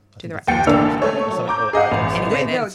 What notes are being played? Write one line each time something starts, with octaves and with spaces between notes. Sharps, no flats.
D#2 G5 A6 C#7
A1 D3 A#3 D4 E6 F7
A3 C#5
A#5 D6 G6
G#4 D#5 F5 F#5
A1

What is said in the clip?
Do the Right Thing is 25 or, Something- or eight- or anyway, yeah, no, it's